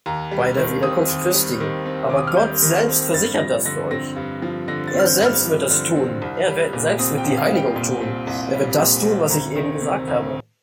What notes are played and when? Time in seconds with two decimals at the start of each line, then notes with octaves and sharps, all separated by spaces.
0.06 D#2 A#5
0.31 G3
0.57 D#3
0.83 C4 D#6
1.08 D#2
1.34 G3
1.60 D#3
1.86 C4
2.10 D#2 D6
2.19 D#6
2.27 F6
2.37 G3 G6
2.62 D#3
2.88 C4
3.14 G2 A6
3.39 F3 A#6
3.65 D3 A#6
3.91 C4 A#6
4.16 G2
4.42 F3
4.68 D3 A#6
4.87 A6
4.94 C4
4.99 F6
5.06 G6
5.19 G2
5.26 F6
5.45 F3
5.70 D3
5.96 C4
6.22 C2
6.48 G3
6.73 A#2
6.99 C4 D#6
7.18 G5
7.24 C2
7.37 F5
7.50 G3
7.56 G5
7.76 A#2
8.01 C4
8.27 C2
8.53 G3
8.78 A#2
9.04 C4
9.30 D2 A#5
9.56 D#3
9.81 C3
10.07 D2